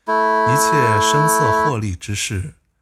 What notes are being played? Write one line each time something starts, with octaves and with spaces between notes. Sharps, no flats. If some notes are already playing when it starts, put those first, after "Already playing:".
A3 E4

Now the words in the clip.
一切声色获利之事，